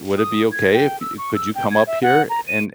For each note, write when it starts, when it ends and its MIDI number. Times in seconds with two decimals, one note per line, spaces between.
0.18 0.42 87
0.51 0.72 92
0.74 0.99 79
1.00 1.13 88
1.18 1.34 85
1.34 1.49 88
1.55 1.66 79
1.70 1.84 92
1.87 1.99 76
2.02 2.22 78
2.29 2.40 82
2.47 2.61 99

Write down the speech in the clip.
would it be okay if could you come up here and,